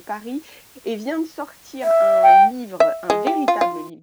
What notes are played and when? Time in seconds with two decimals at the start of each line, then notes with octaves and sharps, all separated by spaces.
1.83 E5
2.23 G5
2.80 E5
3.10 G#3
3.27 G4
3.48 F4
3.61 F4